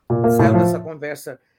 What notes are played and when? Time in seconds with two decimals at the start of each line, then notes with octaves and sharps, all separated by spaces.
0.10 A#2
0.24 A#3
0.39 A2
0.54 F3